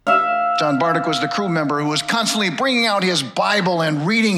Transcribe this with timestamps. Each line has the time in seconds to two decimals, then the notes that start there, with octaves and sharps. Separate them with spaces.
0.07 E5 F5